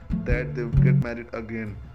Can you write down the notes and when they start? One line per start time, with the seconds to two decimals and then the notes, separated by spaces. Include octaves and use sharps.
0.10 F3 A3
0.29 D3 D4
0.73 C#3 F#3